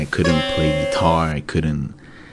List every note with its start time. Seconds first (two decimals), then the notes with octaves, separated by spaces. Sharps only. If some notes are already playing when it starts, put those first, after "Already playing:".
0.24 C4 C#5